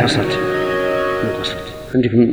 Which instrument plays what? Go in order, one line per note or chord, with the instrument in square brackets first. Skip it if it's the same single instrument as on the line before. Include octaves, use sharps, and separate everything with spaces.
[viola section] F#3 C#4 F#4 A#4 D#5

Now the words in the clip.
نقصت. نقصت. عندك